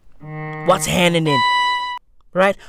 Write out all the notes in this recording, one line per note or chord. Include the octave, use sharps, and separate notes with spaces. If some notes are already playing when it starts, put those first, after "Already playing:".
D#3
B5